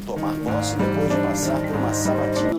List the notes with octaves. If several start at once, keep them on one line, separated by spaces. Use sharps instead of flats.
D#3 C5 D#5
A#4 D5
G#2
D5 F5
G3 C5 D#5
D5 F5
D4 C5 D#5
D5 F5
D#3 C5 D#5
G#2
G3
D4